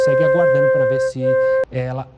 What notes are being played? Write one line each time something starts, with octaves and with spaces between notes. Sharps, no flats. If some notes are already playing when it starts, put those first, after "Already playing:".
Already playing: C5
C5